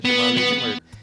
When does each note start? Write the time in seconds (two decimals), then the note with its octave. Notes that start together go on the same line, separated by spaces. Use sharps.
0.05 B3
0.37 B3